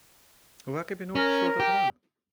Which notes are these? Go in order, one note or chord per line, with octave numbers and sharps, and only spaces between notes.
C#4 A#4
G4